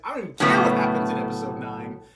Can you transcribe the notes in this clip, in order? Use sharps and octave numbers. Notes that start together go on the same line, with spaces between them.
A2 C#3 F#3 A3 B3